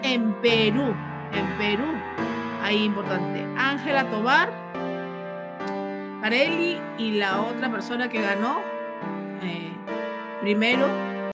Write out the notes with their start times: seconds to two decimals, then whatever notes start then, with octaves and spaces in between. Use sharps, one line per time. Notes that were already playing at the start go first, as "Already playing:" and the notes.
Already playing: G3 A#3 F4 C5 E5
0.47 E2 D3 F3 A3
1.33 E2 C3 E3
2.17 A2 E3 A#3 E4
3.03 D3 G3 D4 G4
3.89 F3 A#3 F4 C5 E5
4.74 F3 C4 G4 D5
5.60 G3 D4 G4
6.45 E3 A3 D4
7.31 E3 A#3 D4
8.16 A3 E4 A#4 D5
9.01 E3 G3 D4
9.87 A3 E4 A#4 D5
10.72 G3 C4 F4 A#4 D5